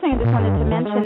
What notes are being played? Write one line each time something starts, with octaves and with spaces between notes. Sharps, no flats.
A1
A#2
G2
D2
E3
G#3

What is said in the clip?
thing I just wanted to mention